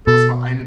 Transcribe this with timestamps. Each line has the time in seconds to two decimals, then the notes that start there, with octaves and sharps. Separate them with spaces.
0.07 B2 A4